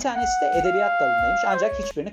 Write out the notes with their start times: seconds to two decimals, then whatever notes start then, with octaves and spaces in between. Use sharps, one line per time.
0.16 F#5
0.65 F5
1.54 C5
1.63 C#5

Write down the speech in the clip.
tanesi de edebiyat dalındaymış ancak hiçbirini